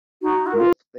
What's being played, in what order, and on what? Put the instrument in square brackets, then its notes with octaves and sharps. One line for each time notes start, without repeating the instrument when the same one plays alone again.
[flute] D#4 [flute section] F#4
[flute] F#4
[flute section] A#4
[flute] F4